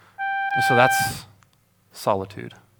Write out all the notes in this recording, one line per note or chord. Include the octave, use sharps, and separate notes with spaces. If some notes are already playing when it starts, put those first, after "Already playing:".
G5
G5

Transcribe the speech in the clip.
So that's solitude